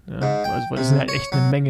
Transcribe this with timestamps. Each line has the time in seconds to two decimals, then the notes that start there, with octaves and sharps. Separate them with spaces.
0.22 G#2
0.44 G5
0.77 C3
1.08 C#5
1.32 F#3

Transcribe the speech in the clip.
Ja? Also, weil das sind halt echt eine Menge